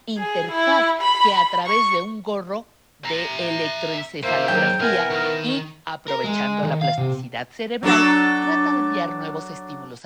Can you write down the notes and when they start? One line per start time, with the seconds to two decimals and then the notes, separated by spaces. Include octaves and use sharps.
0.18 G#4
0.52 E4
1.01 B5
1.66 C#6
3.04 E5 A#5
4.23 D#3 A#3 F4 C5 E5
4.48 G#2 F#3 G5
4.80 C2 B3 E4 A#4 G#5
5.10 D#3
6.08 A#4
6.24 G#3
6.63 D#3
6.81 F5
6.98 C3
7.83 F#3 D4 A4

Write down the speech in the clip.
interfaz que a través de un gorro de electroencefalografía y, aprovechando la plasticidad cerebral, trata de enviar nuevos estímulos